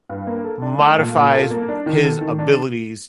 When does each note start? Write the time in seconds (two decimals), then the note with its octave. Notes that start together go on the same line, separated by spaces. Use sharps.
0.09 G2
0.27 A#3
0.44 A4
0.62 D4
0.80 A3
0.98 A#2
1.15 A#2
1.33 A4
1.50 A#3
1.68 D4
1.86 D#3
2.03 A4
2.21 D#3
2.39 D4